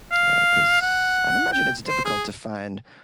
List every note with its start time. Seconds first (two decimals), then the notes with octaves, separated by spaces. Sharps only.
0.12 F5
0.82 F#5
1.53 G5
1.87 C5
2.05 G#4